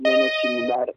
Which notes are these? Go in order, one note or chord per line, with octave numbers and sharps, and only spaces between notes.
D#5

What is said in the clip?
menos similar